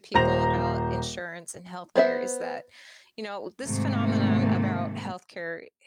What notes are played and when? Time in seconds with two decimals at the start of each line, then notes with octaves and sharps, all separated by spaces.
0.14 D#1 C5 A#5 A#6 F7
1.95 B3 C5 D5 E5
3.64 G#2 C3 D#3 A3 A#3